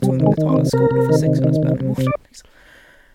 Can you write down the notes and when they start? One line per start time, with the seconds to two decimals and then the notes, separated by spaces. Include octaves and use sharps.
0.02 C3 G3
0.20 D#3
0.26 G#3
0.37 D#3
0.49 C4
0.56 C3
0.73 C3 A#4
0.91 C3
1.09 D#3
1.26 C3
1.44 D#3
1.63 C3
1.80 C3
1.98 C3
2.07 D5